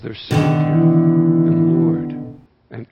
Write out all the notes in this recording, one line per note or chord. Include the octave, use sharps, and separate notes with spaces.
B2 D3 D#3
E3